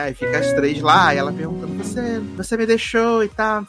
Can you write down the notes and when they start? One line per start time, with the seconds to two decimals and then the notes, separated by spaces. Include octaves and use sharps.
0.22 B2 B4
0.40 C#4 C#5
0.58 C#4
0.76 B2
0.94 F#3
1.12 F#3
1.30 F#3
1.48 F#3
1.66 F#2
1.85 G#3
2.02 F#2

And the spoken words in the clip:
Aí fica as três lá, e ela perguntando: Você, você me deixou e tal, não